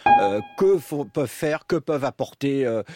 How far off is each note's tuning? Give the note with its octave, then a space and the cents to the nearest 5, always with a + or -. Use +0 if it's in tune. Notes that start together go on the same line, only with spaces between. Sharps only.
G#5 -35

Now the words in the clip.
Euh, que peuvent faire, que peuvent apporter